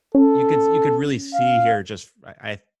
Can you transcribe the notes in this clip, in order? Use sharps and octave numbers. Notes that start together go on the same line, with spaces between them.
C#4 A4
F5